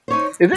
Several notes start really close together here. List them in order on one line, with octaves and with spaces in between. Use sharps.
C5 C#5 D#4